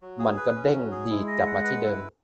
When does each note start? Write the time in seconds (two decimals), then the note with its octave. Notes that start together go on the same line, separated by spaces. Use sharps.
0.01 F#3
0.19 G#4
0.37 B4
0.55 C#4
0.74 F#3
0.91 G#4
1.09 G#3 E4
1.27 D#5
1.46 F#5
1.64 B4
1.83 E4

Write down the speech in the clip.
มันก็เด้งดีดกลับมาที่เดิม